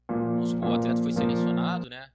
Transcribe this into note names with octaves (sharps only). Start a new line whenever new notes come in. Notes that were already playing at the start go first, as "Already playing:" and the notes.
A#2 F3 A#3
A#2 F3 A#3
A#2 F3 A#3